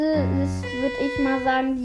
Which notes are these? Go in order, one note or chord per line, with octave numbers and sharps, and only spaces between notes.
F#2
B4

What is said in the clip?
ist, würde ich mal sagen,